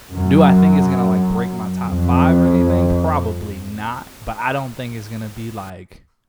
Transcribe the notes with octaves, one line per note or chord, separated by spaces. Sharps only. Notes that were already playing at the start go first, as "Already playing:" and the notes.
F#2
F2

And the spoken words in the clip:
Do I think it's gonna like break my top five or anything? Probably not. But I don't think it's gonna be like